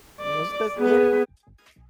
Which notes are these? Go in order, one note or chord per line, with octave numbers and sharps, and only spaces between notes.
D5
B3 G#4